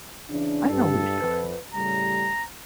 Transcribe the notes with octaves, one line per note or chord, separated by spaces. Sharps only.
C#3 E3 D4
G2 A4
F2 B4
A2 C#3 G3 A#5